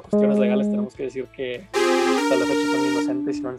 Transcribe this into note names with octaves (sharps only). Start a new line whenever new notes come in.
G#3
C4 F4 G4 G#4
D4 A#4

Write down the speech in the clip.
cuestiones legales tenemos que decir que pues, a la fecha son inocentes y no han